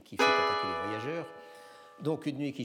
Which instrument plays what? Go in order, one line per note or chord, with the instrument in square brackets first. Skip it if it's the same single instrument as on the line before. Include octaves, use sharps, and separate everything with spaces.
[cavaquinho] G#4 B4 D5 E5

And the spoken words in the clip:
qui fait attaquer les voyageurs. Donc une nuit qu'il